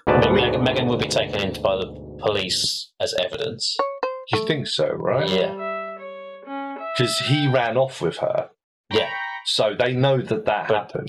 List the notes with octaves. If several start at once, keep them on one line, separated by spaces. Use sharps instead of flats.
D2 G#2 B2 B4 D5 A5
C#5
C5
A3
G3
E5
C#5
C#4
E5
G5
G5 A#5 B5 C#6